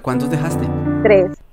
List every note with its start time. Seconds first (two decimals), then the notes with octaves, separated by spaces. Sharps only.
0.13 D3 B3
0.50 F2
0.85 D4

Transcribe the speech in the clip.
¿Cuántos dejaste? Tres.